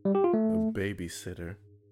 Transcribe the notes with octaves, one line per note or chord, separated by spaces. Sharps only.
G3
G4
F4
A3